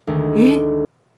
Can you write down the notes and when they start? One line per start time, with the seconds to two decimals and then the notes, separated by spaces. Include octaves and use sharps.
0.07 D2 D#3 G#3 A3